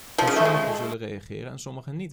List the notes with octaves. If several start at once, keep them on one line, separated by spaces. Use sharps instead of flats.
F3
C#3
A3
G#3